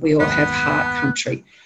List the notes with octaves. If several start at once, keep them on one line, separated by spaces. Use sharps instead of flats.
F#1 D#2 G#2 B3 F#6